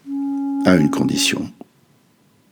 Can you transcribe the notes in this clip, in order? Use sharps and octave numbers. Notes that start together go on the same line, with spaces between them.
C#4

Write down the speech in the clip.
à une condition.